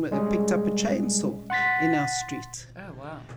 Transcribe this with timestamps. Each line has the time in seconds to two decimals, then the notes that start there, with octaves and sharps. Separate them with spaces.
0.11 G3 G#3 C#4 G#4
1.50 F#5 C6 A6 B6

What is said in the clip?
with, picked up a chainsaw in our street oh wow.